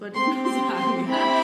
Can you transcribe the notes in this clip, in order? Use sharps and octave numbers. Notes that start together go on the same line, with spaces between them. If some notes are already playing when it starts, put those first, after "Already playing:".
C4 G4 C6
C6
C6
C4 E4 G4 B5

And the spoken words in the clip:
wollte ich nur sagen, ja.